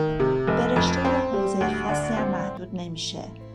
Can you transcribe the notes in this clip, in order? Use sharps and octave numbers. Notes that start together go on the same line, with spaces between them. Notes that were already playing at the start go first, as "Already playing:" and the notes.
Already playing: D#3
C3
F1
F2
C4
G3
D2
D3
C4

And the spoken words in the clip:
به یا حوزه خاصی هم محدود نمیشه.